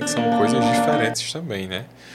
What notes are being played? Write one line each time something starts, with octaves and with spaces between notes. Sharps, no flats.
D4
A#3
D4
A#3
D4
D4
D#4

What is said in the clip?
Que são coisas diferentes também, né?